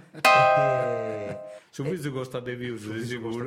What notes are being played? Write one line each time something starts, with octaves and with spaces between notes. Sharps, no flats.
C5 D#5 E5 G5